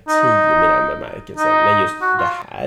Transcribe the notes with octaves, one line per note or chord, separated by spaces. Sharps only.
D#4
D#4
F#4
F4